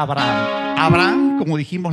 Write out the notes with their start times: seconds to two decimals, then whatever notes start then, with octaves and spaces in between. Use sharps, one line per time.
0.19 G#3 C#4
0.85 F4